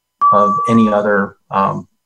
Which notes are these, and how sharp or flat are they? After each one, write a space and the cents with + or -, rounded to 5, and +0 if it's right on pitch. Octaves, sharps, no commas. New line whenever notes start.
D6 -30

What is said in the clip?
of any other um,